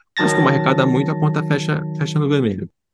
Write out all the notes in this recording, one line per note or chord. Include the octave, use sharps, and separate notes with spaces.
D#3 F#3 A5 A6 A#6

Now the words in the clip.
mas como arrecada muito, a conta fecha, fecha no vermelho.